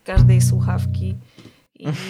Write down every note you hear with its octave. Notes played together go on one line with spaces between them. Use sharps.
F#2 B2